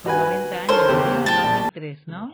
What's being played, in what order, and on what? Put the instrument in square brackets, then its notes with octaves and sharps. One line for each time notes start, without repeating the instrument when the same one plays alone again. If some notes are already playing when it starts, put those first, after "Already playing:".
[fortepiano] F#4 B4 G#5
[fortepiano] A4 A#4 C#5 [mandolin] C5
[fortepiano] E2 C#3 G4
[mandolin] G5 A5
[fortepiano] A#1